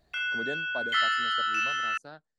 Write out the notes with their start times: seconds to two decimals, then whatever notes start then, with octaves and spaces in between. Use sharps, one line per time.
0.14 F#6 C7 E7
0.92 E6 F6 A6 B6 C7 G7
1.54 E7